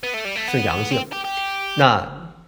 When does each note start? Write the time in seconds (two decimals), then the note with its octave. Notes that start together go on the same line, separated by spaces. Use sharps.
0.03 B3
0.14 A3
0.25 G3
0.35 A3
0.48 B3
0.91 C4
1.13 G4
1.25 G4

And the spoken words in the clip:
是阳性，那